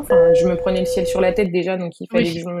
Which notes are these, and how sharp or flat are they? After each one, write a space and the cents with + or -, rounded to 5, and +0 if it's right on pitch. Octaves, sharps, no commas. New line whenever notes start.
B4 +35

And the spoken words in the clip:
Enfin, je me prenais le ciel sur la tête déjà, donc il fallait que,